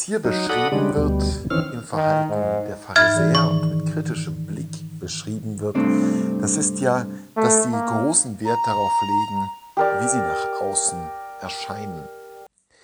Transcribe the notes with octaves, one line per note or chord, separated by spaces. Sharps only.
F#3 D#4
F#4 A4 D5 F#5 B5 D#6
C#3 G3 G#3 D4
D2 B2 G3
D#3 E3 C4 C#4 F6
D#3
G#2
G#2 D#4 E5 B5 F6 G#6
E3 G#4 D5
D#3 C#6
G2 C3 A3 C4 D4
A3
A#3
A#5
G4 A#4 D5